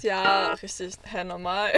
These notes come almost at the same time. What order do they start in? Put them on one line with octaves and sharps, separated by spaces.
A#4 E4 G#4